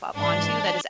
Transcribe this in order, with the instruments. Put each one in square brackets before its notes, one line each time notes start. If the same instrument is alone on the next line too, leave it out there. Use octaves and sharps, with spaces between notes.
[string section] G#2 E3 D4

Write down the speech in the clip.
up onto that is